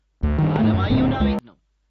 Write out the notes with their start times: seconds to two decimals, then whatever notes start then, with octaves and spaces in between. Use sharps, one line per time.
0.23 D2
0.38 G2 D#3
0.59 G#2 A3
0.74 F#2
0.90 D1 G2 A#2 C4
1.20 C#2 G#3